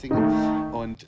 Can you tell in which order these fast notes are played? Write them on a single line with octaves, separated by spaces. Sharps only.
D#4 D#3 A3